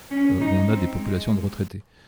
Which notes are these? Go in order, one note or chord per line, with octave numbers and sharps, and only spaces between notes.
C#4
D#4
C4
G#3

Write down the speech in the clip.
euh, où on a des populations de retraités,